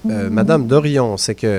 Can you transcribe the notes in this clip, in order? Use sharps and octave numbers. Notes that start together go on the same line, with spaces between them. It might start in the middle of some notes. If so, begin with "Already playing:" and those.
A3
A3
G3
A3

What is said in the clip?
Euh, Madame Dorion, c'est que...